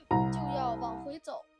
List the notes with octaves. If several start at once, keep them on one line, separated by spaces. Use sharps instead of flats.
C2 A#5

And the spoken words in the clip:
就要往回走。